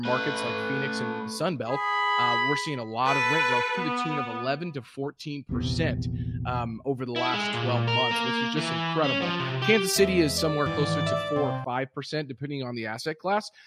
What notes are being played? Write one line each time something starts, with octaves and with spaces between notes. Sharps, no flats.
A3 B4
G#4 B5
A4 B4
B3
A#1 E2 C3 B3
E4
G#3
A#2
A#4
A#3
E3
C#4
F3
C3
G4
E2 G#3 C4 E5
D5
G#2 D#3 E3
E5
C3 C4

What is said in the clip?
markets like Phoenix and the Sun Belt, uh, we're seeing a lot of rent growth to the tune of 11 to 14 percent um, over the last 12 months, which is just incredible. Kansas City is somewhere closer to four or five percent, depending on the asset class.